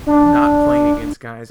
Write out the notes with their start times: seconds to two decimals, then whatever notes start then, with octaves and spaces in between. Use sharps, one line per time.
0.07 D4